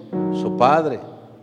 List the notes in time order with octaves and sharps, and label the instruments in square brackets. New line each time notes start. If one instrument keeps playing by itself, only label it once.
[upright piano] D#3 F#3